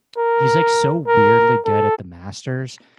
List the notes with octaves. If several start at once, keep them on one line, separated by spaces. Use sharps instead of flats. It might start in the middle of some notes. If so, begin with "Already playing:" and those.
A#4
A#4
A4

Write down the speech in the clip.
he's like so weirdly good at the Masters